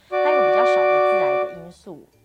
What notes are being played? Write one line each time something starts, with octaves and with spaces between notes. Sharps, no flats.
F#4 D5 D6